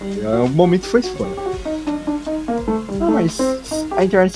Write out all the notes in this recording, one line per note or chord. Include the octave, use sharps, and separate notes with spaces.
G3
F#4
F#4
G4
F#4
G4
G4
F#4
D#4
D4
D4
D#4
A#3
A3
G3
A3
C4
D#4
G4